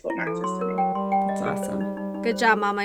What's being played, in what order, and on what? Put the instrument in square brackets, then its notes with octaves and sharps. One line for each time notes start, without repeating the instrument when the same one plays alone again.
[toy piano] E4
[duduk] F3
[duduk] E3 [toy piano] A4
[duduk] F3
[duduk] F#3 [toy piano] C6
[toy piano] A#4
G5
[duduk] G3 [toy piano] C6
[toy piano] G5
D#5
G#4
C5
D#4
D#4
D#4
C5
A4